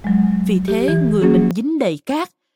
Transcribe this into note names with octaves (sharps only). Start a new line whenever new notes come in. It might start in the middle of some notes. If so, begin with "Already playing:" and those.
F#3 G#3
G4
E3
F#3 A#3 C#4 F#4 G#4